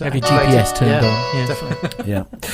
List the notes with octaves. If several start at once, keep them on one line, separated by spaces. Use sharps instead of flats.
D4 F#4 D#5
B4 C#5 E5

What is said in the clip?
Uh, Have your. GPS turned Yeah, on? Yeah. definitely. yeah.